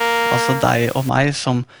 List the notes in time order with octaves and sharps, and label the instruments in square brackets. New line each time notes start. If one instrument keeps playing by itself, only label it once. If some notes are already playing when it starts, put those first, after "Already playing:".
Already playing: [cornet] A#3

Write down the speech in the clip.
altså deg og meg som